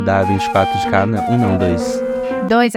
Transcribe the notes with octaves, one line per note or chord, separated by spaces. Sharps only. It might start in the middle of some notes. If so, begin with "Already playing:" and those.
Already playing: A#3
G#5
G#5
G5
A#3
F#5
F5
F#5
A#3
B3 E5
B3 D#5
A#3 D5
B3 C5
C4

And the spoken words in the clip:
da 24 de cada? Um não, dois. Dois,